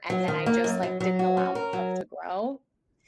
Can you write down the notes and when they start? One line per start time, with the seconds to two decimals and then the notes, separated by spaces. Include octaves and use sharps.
0.10 F#3
0.28 D#3
0.46 A#3
0.64 F#2
0.83 F#3
1.00 F#3
1.19 F#4
1.37 C#4
1.55 A#4
1.73 F#3